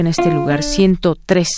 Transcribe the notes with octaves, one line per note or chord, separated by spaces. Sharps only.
F4
D4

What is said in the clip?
en este lugar 103